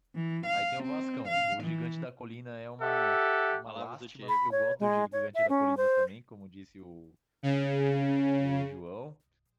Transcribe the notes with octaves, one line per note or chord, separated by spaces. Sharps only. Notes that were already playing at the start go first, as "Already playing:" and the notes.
E3
F5
C4
F5
E3
G4 A4 E5 F#5
B5
C#5
G#3
C#5
E5
C#4
C5
C#3